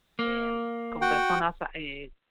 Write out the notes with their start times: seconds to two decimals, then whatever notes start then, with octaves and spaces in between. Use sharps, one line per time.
0.19 A#3
1.02 F#4 F#5 G5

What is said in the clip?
eh, con personas eh,